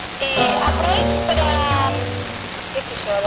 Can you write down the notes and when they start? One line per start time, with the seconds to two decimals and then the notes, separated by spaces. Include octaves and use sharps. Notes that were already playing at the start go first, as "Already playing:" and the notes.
0.37 G#3 B3 F4
0.67 D#2
0.97 A#2
1.36 D#2
1.71 G2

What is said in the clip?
Eh, aprovecho para, qué sé yo,